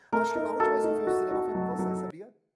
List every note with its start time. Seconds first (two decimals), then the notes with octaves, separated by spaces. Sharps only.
0.12 A3 A#4
0.35 D#4
0.60 F#4 A4
0.84 D#4
1.07 F#4
1.31 F#4
1.55 F#3
1.79 F#3